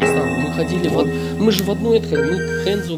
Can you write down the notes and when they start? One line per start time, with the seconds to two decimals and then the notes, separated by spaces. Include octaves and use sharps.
0.02 E2 C4 G#4 A#6 E7
2.15 A#4 G6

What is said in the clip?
Казахстан. Мы ходили в Вот. од- Мы же в одну это ходили. Мы к Хензу